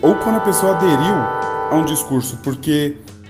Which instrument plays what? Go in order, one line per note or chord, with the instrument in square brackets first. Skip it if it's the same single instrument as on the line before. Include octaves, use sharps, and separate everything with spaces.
[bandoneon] D3 D#3 G4 A4 B4